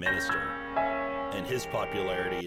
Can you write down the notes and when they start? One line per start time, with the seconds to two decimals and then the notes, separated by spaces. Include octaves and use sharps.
0.06 C#3 G3 A#3 C#4 G6 A#6
0.29 E6 G#6
0.76 E5 G#5
1.48 E3 G#3 C#4 G4 A#4